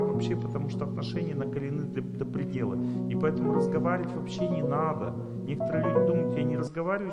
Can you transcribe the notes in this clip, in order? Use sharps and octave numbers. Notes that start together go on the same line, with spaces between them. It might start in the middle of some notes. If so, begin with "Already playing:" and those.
Already playing: F#3 G#4
A#2
A#2
F#3
F#3
A#2
F#3 G#4
B2 G#4
B2
F#3
F#3
B2
F#3
B2
B2
F#3
F#3
B2
G#4
F#3 A#4
B2
B2
F#3
F#3 D#5
B2 C#5
B4
F#3 A#4
A#2
A#2
F#3
F#3
E5
A#2 D#5
C#5
F#3 B4
B2
B2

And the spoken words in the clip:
вообще, потому что отношения накалены до, до предела. И поэтому разговаривать вообще не надо. Некоторые люди думают, я не разговариваю